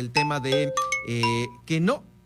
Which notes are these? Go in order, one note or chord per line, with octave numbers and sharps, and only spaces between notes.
A5
C5
D6
C#7
B5